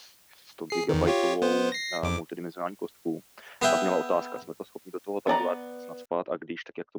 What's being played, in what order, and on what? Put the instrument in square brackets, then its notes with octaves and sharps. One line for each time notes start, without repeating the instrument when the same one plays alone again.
[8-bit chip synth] G#4 C7
E2 D#3
F4 G4 C#5
B3 C5
A#6 C7
F2 D6
[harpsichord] B3 G#4 B4 E5 G5
[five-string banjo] B3 D4 D5 A#5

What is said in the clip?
100 gigabajtovou multidimenzionální kostku a zněla otázka, jsme to schopni do toho tabuláru nadspat a když, tak jak to